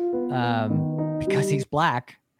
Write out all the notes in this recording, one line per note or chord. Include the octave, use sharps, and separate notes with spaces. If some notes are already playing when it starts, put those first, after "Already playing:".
Already playing: F4
B3
B3
D#3
D#4
G3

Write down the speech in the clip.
um, because he's black,